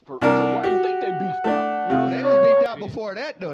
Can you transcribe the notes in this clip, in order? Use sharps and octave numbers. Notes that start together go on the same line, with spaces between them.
C2 D4 A#4 F#5
F#4 G4
A3 D4
C3 F4
C#5